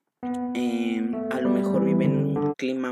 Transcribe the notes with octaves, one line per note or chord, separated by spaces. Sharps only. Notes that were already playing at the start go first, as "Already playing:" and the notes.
B3
A3
G3
E3
D3
D3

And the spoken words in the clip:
em, a lo mejor vive en un clima